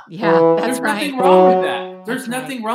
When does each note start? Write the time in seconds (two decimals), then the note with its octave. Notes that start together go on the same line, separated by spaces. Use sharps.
0.22 E3
1.20 F#3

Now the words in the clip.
Yeah, that's There's right. nothing wrong with that. There's that's nothing right.